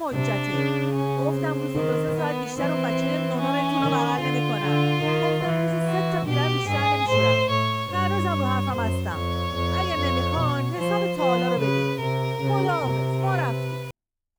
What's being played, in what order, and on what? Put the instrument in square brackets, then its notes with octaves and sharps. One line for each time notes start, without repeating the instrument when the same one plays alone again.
[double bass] C3 [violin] D4
[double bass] C#3
[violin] C#4
C4
[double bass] D#3
[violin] B3
[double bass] E3 [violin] C4
[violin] C#4
[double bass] D#3
[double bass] D3 [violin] F4
[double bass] D3
D#3
E3
[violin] F#4
[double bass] B2 [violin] G4
[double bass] G#2 [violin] G#4
[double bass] A2 [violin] C5
[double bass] A2 [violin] C#5
[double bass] G2 [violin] C#5
[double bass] F#2 [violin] C5
[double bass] F2 [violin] C#5
[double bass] F2
F2
B2
[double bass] F3 [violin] C5
[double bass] F3 [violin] C5
[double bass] C#3 [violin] B4
[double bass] C3 [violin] A#4
[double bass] C#3
C3
[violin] B4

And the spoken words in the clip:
حجته. گفتم روزی دو سه ساعت بیشتر اون بچه نونورتون رو بغل نمی‌کنم. گفتم روزی سه تا پیرن بیشتر نمیشورم. هنوزم رو حرفم هستم. اگه نمی‌خوان حساب تالا رو بدین. خداحافظ ما رفتیم.